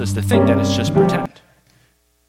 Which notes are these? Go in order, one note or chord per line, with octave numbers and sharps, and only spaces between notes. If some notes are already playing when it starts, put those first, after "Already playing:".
Already playing: G2
C3 G3 A#3 C#4
D#3
C3 F3 G3 C4 G4